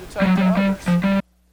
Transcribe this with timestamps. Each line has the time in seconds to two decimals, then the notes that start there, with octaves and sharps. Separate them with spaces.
0.22 G3
0.26 F#3
0.38 G3
0.42 F#3
0.57 G3
0.88 F3
1.04 G3